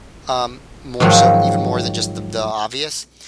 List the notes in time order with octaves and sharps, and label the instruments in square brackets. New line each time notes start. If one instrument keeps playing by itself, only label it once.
[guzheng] G#2 D#3 F3 F#3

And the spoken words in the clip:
um, more so, even more than just the, the obvious,